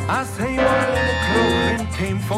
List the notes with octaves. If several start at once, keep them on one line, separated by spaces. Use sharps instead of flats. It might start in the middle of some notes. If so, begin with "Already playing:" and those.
G#2 B3 C#4 C5 D5 E5
G#5 A#5 A6
B2 F3 A#3